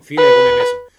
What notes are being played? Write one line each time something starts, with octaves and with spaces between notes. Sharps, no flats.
B4